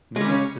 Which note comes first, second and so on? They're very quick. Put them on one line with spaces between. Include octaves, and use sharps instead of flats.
G#3 G3 C#3 C#4